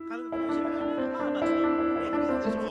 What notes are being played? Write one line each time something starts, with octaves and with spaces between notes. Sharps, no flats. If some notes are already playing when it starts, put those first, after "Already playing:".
Already playing: E4
E4
D4
E4
D4
C4
D4
E4
D4
E4
E4
D4
C4
A3